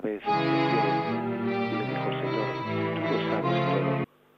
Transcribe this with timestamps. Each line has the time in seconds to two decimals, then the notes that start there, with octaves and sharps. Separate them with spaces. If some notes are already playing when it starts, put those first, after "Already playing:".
0.25 C#3 E3 G#3 G#4
1.04 A#2 G3
1.44 G4
1.84 C3 D#3 G3
2.23 E4
2.63 A2 E3 G3
3.03 E4
3.42 C#3 F3 A3 F4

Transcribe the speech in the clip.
vez, ¿me quieres? Y le dijo, Señor, tú lo sabes todo